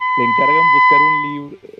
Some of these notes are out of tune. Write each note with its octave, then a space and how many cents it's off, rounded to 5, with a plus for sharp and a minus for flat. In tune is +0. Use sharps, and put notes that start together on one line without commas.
B5 +35